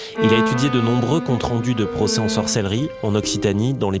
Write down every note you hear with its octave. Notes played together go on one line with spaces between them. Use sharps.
A3
B3
B3
B3
A3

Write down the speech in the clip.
Il a étudié de nombreux comptes rendus de procès en sorcellerie en Occitanie, dans les